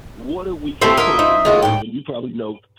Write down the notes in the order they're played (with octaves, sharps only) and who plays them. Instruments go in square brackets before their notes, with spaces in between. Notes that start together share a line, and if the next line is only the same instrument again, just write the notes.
[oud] A3 A4 C5 [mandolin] C4 G4 [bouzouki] E4 F4
[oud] D3 A#4 [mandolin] D#5 E5
[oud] C4 D#4
[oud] D#2 [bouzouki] G#3 F4 F#4
[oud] D#2 A2 [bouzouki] G5